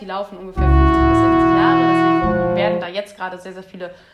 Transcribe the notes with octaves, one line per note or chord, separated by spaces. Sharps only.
C#2 C#4 E4 F#4
A1
B1 E3
B2 F3 G#3